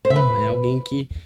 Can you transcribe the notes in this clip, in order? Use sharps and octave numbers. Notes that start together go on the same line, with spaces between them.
C5
E5
B4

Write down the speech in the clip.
Uhum. né? Alguém que,